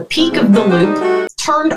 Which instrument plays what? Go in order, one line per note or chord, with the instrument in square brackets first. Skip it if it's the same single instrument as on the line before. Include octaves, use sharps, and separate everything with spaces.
[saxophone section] G#2 C4
E2 D3 E4
A2 C3 G#3 A3 G#4 D#5
C#4 F#4 G4 C5
G3 D#4
G3 A3 D#4 F#4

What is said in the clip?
peak of the loop, turned